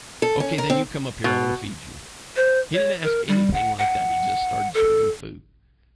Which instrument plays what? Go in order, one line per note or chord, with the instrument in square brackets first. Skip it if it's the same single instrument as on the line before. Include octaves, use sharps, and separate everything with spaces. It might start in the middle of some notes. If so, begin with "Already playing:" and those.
[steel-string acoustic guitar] A4
C#4
A#4
C4
[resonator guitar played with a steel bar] B2
[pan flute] C5
C#5
A#4
G3
F#5
F#5
A4